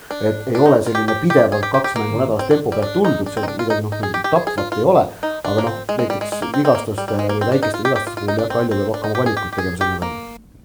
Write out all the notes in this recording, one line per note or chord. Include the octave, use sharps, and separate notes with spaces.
D4
D4
D#4
F4
G4
G4
G4
G#4
G4
G4
G4
A#3
C4
D4
G3
D4
D#4
D4
C4
D#4
D4
F4
D#4
D#4
G#4
G4
G4
G#4
G#4
F4
F4
D#4
D4
A#3
C4
G#3
G#3
G3
G#3
G#3
A#3
C4
C4
A#3
G3
G3
G#3
A#3
C4
D4
D#4
F4
G4
G4
F4
F4
D#4
D4
C4
C4
D4
D#4
G4
G#4
G4
G4
G#4
G4
A#3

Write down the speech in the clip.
et ei ole selline pidevalt kaks mängu nädalas tempo pealt tuldud, see midagi noh nagu tapvat ei ole. aga noh, näiteks vigastuste või väikeste vigastuste puhul jah, Kalju peab hakkama valikuid tegema sel nädalal